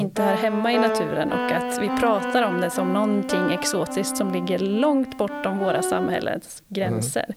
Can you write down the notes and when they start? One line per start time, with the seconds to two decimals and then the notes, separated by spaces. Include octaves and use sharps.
0.16 A3
0.73 A3
1.30 B3
1.87 C4
2.15 B3
2.72 C4
3.29 D4
3.57 D4
3.85 C4
4.71 C4
5.28 D4
5.57 F#4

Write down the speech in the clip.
inte hör hemma i naturen och att vi pratar om det som någonting exotiskt som ligger långt bortom våra samhällens gränser.